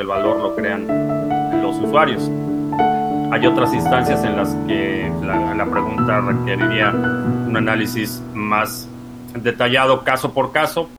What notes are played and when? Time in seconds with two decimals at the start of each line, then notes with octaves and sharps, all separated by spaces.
0.15 E5
0.25 E4 D5
0.57 A3
0.89 D3 E5
1.09 E5
1.21 D3
1.30 F#5
1.53 E4
1.83 A3
2.16 D3
2.47 D3
2.72 A5
2.79 A3 F#5
3.11 D3
3.42 E4 A5
3.64 A5
3.75 E2
3.86 F#5
4.06 A3 D5
4.38 D3
4.70 E4
5.02 E2
5.33 E4 A5
5.66 B3
5.76 B5
5.98 B2 E6
6.30 B2
6.61 E4 F#6
6.82 E6
6.93 B3
7.04 F#6
7.24 B2
7.56 B2